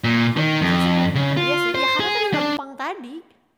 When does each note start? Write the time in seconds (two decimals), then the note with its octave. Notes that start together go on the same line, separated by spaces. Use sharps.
0.04 A#2
0.37 D#3
0.62 F2
1.15 C#3
1.37 F4
1.75 C5
2.00 G#4
2.33 D4